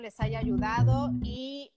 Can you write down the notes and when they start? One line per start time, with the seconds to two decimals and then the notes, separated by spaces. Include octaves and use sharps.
0.22 C#3
0.42 B3
0.58 E3
0.78 A#2
0.91 B3
1.22 C#2